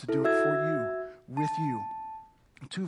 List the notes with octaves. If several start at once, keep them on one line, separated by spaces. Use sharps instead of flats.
E4 A4
F#4 E5 E6 G#6
A5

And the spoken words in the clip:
to do it for you, with you. Two